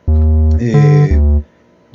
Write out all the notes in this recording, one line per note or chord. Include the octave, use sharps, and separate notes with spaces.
D#2
D3
D2